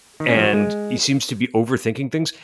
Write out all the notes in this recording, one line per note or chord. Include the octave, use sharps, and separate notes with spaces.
D#3
C#4
F3
F#4
G#3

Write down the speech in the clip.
Mm-hmm. and he seems to be overthinking things.